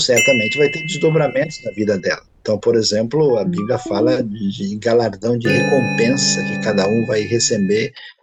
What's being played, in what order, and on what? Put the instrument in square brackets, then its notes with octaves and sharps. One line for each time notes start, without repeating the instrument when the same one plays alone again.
[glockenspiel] C7 E7 F#7
[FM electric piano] G#5
F3
D6
F#5
E4
D#4
[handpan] D3 C#4 [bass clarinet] G3 [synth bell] G#4 B4 C5 [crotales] A6 D#7